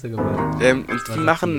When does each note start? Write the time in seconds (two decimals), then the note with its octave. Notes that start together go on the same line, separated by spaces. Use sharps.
0.17 D#1 F#2 G3 B3 A4 C5
0.37 G#1 D#2 A#5 C6 C#6
0.89 D#6 E6 G6 G#6 C7 C#7
1.18 E6 D7